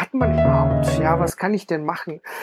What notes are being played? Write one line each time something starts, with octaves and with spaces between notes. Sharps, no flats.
D#2 E5
E5
C#3
E5
D#2 D#5
C#5
E3
B4